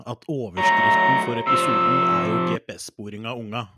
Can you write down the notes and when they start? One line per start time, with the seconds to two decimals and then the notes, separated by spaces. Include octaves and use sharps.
0.58 F#3 A3 A#5
1.47 C3 F3 E6